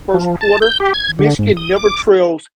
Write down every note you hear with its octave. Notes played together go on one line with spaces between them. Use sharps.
F3
A5
G6
G4
G#6
D3
G#2
D#6
D6